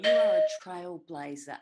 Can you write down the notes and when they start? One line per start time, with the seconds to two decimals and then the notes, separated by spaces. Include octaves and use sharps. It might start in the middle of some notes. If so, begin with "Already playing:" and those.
0.04 D#5